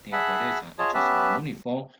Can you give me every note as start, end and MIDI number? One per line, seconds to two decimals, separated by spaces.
0.12 0.58 68
0.12 0.58 76
0.12 0.58 78
0.12 0.58 81
0.12 0.58 83
0.79 0.91 65
0.79 0.91 68
0.79 0.91 73
0.79 0.91 75
0.79 0.91 81
0.94 1.36 59
0.94 1.36 61
0.94 1.36 67
0.94 1.36 71
0.94 1.36 76
0.94 1.36 81